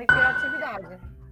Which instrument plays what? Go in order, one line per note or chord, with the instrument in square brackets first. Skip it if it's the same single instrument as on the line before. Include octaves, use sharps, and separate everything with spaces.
[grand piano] F#6